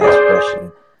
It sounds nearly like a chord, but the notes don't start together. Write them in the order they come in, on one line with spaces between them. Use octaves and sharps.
G#4 D5 C5